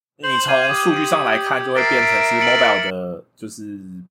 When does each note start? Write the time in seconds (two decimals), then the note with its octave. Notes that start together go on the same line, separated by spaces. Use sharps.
0.24 C5 F#7
0.48 F5 D6 G#6 D#7
0.69 G4 D#6
1.75 A#4 E5 A6 C7 D7
2.40 A6 C#7 F#7